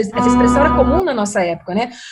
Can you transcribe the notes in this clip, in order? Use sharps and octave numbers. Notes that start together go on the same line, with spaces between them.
C#2 B2 B3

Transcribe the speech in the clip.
essa expressão era comum na nossa época, né?